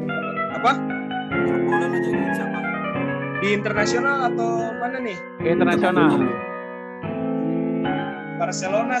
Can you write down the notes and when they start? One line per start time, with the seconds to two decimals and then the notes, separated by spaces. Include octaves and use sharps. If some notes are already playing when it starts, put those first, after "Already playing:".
Already playing: D#3 G3 B3
0.09 F5
0.23 E5
0.37 E5
0.49 D#3 G#3 C4 F5
0.90 F#5
1.11 F#5
1.31 C#3 F3 A3 C4 F5
1.52 F#5
1.72 G#5
1.93 A#5
2.13 E3 G3 A#3 C#4 A5
2.27 G#5
2.41 G5
2.54 G5
2.64 F5
2.74 D#5
2.84 D5
2.94 C#3 F#3 B3 C5
3.08 C#5
3.22 D5
3.35 D5
3.46 C5
3.67 A#4
3.76 D3 F3 A#3 C#4 A4
3.90 A#4
4.03 B4
4.58 F#3 B3
4.99 C5
5.40 F3 G#3 B3
5.81 C#5
6.21 F#3 B3 D#5
7.03 E3 A3 C4
7.84 D#3 G#3 C#4 F#5
7.98 G5
8.12 F#5
8.66 F#3 A#3 C#4